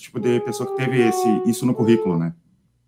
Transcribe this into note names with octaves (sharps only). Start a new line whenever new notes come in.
G#4
G4
F#4
A4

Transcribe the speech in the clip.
tipo de pessoa que teve esse, isso no currículo, né?